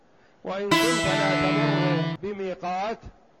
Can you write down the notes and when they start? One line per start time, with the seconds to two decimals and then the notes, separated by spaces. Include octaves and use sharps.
0.71 E3 E4
1.07 D3 D4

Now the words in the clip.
وإن كنت لا تمر بميقات